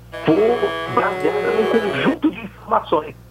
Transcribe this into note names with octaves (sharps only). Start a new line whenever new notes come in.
E3 D#5
A#3 E5
F#3 G#4
E3
F#3
G#4
A#4
G#4
F#4
E3
G#4
E3
C#3
B2